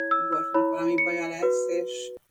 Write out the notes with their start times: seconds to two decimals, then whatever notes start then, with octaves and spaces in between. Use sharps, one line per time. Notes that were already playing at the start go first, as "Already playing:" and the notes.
Already playing: E4 C#5 G#6
0.11 E6
0.33 E6
0.54 E4 C#5 B5
0.98 C#7
1.43 F#4 B4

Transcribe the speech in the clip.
Worfnak valami baja lesz, és